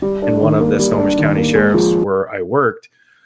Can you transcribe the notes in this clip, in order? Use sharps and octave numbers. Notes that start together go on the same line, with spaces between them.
G3
D4
D#3
A#3
G3
D4
D#3
A#3
G#3
F3